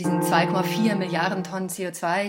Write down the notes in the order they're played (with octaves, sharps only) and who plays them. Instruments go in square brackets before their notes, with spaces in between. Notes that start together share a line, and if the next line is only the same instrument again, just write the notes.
[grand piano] D#3 F3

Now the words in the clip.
diesen 2,4 Milliarden Tonnen CO2,